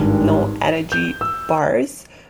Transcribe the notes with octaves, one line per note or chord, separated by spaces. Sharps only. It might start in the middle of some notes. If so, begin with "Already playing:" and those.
Already playing: G#1 G2 D#3 G#3
G6
E6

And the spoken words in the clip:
no energy bars,